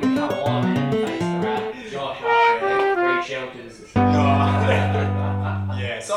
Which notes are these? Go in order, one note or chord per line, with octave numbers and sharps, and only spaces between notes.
C4
D4
C#5
B2
F#3
C#3
A3
E4
F3
A3
A3
A#4
G4
F4
G2 B3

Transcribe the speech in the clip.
to come on and face the wrath of Josh after three shelters. Yeah. yeah. So